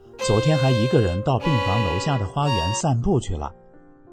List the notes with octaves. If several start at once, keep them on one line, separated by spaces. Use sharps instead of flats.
C5
C#4 B4
C#5 A#5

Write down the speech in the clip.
昨天还一个人到病房楼下的花园散步去了。”